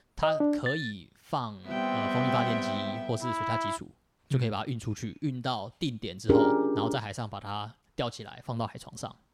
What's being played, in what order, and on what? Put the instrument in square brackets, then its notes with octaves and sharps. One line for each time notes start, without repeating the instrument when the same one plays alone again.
[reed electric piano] D#5
D4
A6
[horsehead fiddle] G3 G5 [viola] B3 [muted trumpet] C4 [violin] E5
[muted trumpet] E4
[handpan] C#4 D4 F4 G4 G#4 A#4